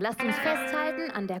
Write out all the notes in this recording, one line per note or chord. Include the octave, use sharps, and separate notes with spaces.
C4
D4
C#4
A#3
C4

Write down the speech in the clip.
Lasst uns festhalten an der